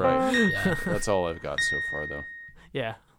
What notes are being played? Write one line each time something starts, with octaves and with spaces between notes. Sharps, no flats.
C4
A#6
A#6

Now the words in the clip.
Right. Yeah, That's all I've got so far, though. Yeah,